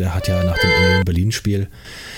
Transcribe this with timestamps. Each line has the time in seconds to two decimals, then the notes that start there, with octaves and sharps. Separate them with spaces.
0.21 D5
0.57 A4 B4 G6 C7